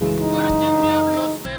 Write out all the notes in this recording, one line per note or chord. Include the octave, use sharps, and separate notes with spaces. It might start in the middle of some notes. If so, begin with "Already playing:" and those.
Already playing: F#2 C#3 E3 G#3
D#4